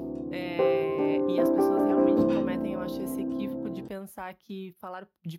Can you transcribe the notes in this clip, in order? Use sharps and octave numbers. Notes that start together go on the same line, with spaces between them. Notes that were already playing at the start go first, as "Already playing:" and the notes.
Already playing: D2 C3 E3
G4 C5
D4 G4
C4 E4
D4 G4
D4 G4
G4
C4 E4
C2 C3 E3 A3 C4